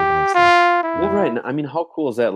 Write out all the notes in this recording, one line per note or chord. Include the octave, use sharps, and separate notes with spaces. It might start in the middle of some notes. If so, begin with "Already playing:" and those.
Already playing: G4
F4
E4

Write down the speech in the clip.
love all this stuff. Well, right. I mean, how cool is that?